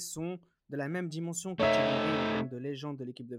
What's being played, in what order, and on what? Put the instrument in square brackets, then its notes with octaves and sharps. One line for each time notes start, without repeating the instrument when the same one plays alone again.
[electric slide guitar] A3 D#4 [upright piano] C#5 E5